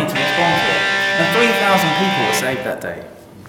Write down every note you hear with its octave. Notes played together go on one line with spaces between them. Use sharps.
G3 C4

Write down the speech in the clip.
need to respond to it. And 3,000 people were saved that day.